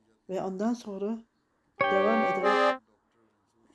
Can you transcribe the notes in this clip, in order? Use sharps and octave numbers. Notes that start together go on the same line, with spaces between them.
G2 G4 C#5 G5
C4 G#4 D5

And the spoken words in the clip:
ve ondan sonra devam ederek